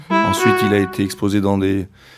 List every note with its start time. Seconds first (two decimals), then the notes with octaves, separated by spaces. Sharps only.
0.11 E4
0.40 F#4